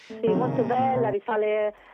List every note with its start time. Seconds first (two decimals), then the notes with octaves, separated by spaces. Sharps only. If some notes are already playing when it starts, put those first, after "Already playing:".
0.10 A3
0.27 F#3
0.35 D#3
0.44 C#3
0.53 C3
0.61 A#2
0.78 A#2
0.95 C3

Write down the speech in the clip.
Sì, molto eh, bella, risale